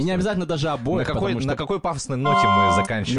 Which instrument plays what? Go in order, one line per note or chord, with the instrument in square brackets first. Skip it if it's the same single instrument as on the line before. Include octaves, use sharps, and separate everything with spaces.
[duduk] G3 [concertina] F5 C6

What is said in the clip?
И не обязательно даже обоих. На какой, что... на какой пафосной ноте мы заканчиваем?